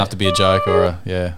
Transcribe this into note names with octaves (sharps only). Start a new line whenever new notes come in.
D5
G#4